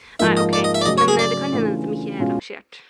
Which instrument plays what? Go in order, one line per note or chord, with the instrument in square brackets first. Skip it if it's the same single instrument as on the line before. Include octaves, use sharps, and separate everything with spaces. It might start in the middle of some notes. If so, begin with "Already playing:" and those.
[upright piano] G#2 F3 A#3 D#4 [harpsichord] E5
[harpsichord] D#5
D5
D#5
E5
D5
[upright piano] C#3 F#3 A3 [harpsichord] D#5
[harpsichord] C#5
G#4
D5
[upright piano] C#3 E3 A3 D4 F4
B2 G#3 C#4 F4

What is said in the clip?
Nei, OK. Men eh, det kan hende at de ikke er rangert.